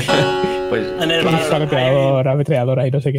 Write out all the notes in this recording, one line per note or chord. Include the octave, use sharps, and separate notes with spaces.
F#3 C#4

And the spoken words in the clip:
Pues En el Valorant. ametrallador, ametralladora y no sé qué.